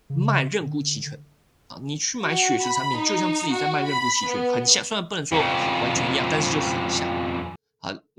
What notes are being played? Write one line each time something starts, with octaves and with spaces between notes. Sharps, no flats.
C#3
D3
F#4
B5
D#4
F#4
B5
B3
F2 C#3